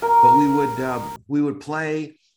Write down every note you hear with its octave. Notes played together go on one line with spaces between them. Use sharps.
A#4